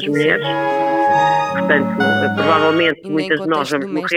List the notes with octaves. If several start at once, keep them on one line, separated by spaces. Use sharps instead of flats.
D3 A#4
E4 G#4 C#5 G#5
D#3 A#5 D#6
A2 F#3 C#4
G#2 F#5
G#4 D#5 C#6 F6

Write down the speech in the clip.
sim, mulheres. Sim, sim, Portanto, uh, provavelmente e muitas de nós vamos doméstico.